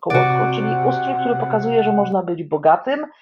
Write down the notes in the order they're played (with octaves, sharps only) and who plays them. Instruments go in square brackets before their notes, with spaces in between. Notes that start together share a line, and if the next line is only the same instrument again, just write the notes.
[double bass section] C3 [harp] F#4 D5 [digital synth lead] F#5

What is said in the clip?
Kołotko, czyli ustrój, który pokazuje, że można być bogatym,